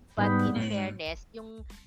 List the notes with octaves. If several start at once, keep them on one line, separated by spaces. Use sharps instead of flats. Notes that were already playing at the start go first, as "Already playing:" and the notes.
G#2 G3 B3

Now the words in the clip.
But in Mhm. fairness, yung